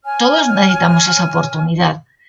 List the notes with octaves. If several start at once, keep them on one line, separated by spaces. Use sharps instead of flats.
C#5 G#5 F6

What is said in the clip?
Todos necesitamos esa oportunidad